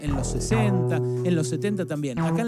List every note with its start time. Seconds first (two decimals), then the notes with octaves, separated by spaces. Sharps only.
0.07 E1
0.51 B2
2.17 E3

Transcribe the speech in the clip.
en los 60, en los 70 también, acá en